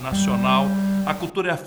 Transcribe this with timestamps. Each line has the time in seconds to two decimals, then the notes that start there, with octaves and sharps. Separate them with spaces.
0.12 G3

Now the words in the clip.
nacional, a cultura